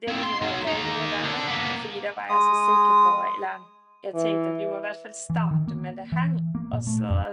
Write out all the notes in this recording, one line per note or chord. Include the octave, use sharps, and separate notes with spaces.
A#3 C4
C6
F#3 D#4
A#3 D#4
D3
A#3 B3
G#3 D#6
E3
E3
D#3
A#3
E3
A#3
A#2
A3
F2